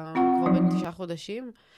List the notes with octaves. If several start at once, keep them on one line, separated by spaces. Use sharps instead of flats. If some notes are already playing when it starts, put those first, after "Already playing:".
C4 F4 F#5 C#6
F3 F#3 D#4